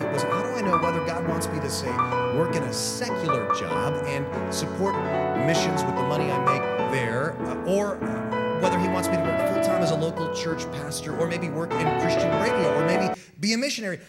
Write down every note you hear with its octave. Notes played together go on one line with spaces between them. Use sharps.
A1 A2 F#3 A3 D4 D5
B4 B5
D5 D6
F#1 E2 E3 B5
D6
B4 B5
F#1 F#2 E3 A3
E2 B2 B3 B5
D6
B4 B5
A1 A2 A3
F#2 F#3 A3 B4 B5
D5 D6
D5 D6
F#1 E2 D3 B4 B5
F#2 F#3 A3
B5
F#2 D3 F#3 B3 A4 A5
E5
F#4 F#5
E4 E5
F#2 F#3 A3 F#4 F#5
A4 A5
B4 B5
A1 A2 F#3 F#4 F#5
B4 B5
D5 D6
B4 B5
E2 B2 F#3 A3 A4 A5
E1 E2 E3 A3
B1 A2 A3
B4 B5
F#1 F#2 F#3 A4 A5
E4 E5
E4 E5
B1 A2 F#3 E4 E5
D4 D5
E4 E5
F#4 F#5
F#2 F#3 A3
B4 B5
E1 E2 E3 B3
A1 A2 F#3 B3
F#1 E2 B2 A4 A5
F#4 F#5
E4 E5
D4 D5
B1 A2 F#3 A3 A4
B3 B4
D4 D5
E4 E5
F#3 A3 F#4 F#5